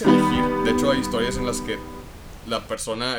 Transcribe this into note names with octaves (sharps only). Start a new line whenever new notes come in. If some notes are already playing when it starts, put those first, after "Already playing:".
D#3 G3 B3